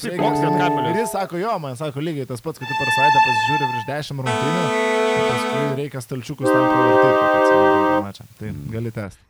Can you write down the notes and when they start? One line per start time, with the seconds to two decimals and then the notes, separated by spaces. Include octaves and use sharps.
0.19 D3 G#4 E5 F#5 A5
2.65 A5
4.26 A3 B3
6.42 D#4 G4 C5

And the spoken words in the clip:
Reikia koks lietkabelis? Ir jis sako, jo, man sako lygiai tas pats, kai tu per savaitę pasižiūri virš 10 rungtynių, nu paskui reikia stalčiukus tam pravartyti, kad atsimintum tą mačą. Tai Mm. gali tęsti.